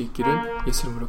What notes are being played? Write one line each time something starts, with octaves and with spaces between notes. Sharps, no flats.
A#3